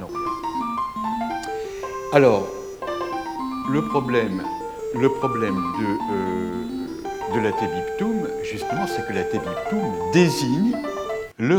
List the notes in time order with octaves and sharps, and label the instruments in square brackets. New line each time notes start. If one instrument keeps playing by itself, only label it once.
[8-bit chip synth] F4
[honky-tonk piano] D6
[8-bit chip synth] E4 [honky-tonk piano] C6
[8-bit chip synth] E4 [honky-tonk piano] A#5
[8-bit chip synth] C4
[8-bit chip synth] A#3 [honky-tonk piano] D6
[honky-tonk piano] C6
[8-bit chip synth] A3
[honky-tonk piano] A5
[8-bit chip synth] A#3
[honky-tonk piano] F5
[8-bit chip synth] E4 [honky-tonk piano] G5
[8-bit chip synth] A4
G4
[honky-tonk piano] C5
C5
[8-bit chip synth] F4 [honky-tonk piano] D5
[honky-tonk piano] C5
[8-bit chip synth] E4 [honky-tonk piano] G5
[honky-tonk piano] A#5
[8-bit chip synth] C4 [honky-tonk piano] C6
[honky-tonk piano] D6
[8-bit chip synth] A3 [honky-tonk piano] C6
[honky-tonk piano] D6
[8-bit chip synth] A#3 [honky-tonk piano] C6
[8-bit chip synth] A#3
A#3
D4
[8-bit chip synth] E4 [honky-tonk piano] A5
[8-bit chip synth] A#4
A#4
A4
[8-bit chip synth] A4 [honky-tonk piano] A#5
[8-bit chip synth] A#4
[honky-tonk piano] D6
[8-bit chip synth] A#4
[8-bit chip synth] C4 [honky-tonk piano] C6
[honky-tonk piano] D6
C6
[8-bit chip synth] D4 [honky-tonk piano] A#5
[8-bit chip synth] A#3 [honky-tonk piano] A5
[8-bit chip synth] A3
A#3
C4
E4
[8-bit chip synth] G4 [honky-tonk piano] G5
[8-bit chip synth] A4 [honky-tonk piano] A#5
[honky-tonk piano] A5
[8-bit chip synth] A#4
[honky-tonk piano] A5
[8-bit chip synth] A4 [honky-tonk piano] G5
[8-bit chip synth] A4
[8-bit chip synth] G4 [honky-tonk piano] G5
[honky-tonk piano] F5
[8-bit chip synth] F4 [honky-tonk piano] G5
[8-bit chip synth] A4
A#4
A4
[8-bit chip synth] A#4 [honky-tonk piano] C5
[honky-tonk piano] D5
E5
[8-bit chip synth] A4 [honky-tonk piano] F5
[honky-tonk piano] G5
A5
[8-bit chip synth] A4
[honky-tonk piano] A5
[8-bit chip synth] A#4 [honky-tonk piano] A#5
[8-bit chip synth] D4
C4
[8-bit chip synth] D4 [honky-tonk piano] E5
[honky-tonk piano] D5
[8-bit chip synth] G4
[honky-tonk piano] D5
[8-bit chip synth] A4 [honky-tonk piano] E5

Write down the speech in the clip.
Orient. Alors, le problème, de, euh, de la Tébiptoum, justement, c'est que la Tébiptoum désigne le